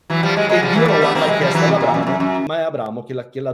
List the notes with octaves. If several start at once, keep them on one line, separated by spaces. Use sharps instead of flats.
E3 F#3
F3 G3
F#3 G#3
F#3 G#3
F3 G3
E3 F#3
G3 A3
A3 B3
A#3 C4
F#3 G#3
F3 G3
E3 F#3
C3
A#2
F#2
F#2
F#2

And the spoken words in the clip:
E Dio non l'ha mai chiesta ad Abramo, ma è Abramo che l'ha, che l'ha